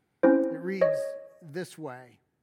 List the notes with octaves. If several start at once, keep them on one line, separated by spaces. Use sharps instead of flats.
C4 C#4 E4 C5
C#5 D#5